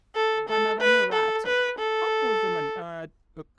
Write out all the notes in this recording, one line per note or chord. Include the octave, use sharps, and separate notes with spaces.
A4
A4
B4
A4
B4
A4